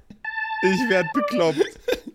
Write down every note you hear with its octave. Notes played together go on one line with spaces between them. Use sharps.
A5
D5